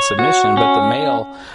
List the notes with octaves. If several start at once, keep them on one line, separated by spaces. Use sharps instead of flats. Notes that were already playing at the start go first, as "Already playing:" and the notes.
Already playing: C#5
F#4
C#4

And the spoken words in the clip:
submission, but the male